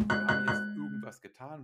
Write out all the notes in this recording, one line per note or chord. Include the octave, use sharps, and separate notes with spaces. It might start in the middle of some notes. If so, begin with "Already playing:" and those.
Already playing: G#3
F#6
F#6
F#6